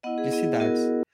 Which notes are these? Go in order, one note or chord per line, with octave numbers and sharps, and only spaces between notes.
B3 E4 D#5 F#5
G#4
B3 E4 G#4
B3 E4 F#4 A#4